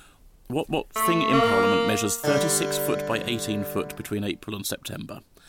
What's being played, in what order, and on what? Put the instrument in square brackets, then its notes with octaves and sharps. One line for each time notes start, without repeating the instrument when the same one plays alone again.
[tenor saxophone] A3
A#3
[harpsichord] D3 G3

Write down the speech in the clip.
What what thing in Parliament measures 36 foot by 18 foot between April and September,